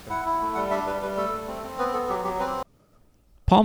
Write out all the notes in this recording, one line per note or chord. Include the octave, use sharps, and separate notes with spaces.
E4 F#5
E4
A3
G3 F#5
D4 E5
G3 B4
G3 B4
A3 A4
A3
C4
C4
B3 B4
B3 A4
F#3 G4
F#3 G4
C4 B4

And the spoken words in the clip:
stuff. Paul